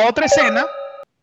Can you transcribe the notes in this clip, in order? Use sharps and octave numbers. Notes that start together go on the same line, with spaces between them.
G5
C#5
D#6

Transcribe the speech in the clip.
otra escena